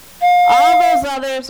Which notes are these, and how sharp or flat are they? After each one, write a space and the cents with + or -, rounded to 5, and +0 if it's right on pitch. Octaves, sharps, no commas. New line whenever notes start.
F5 +30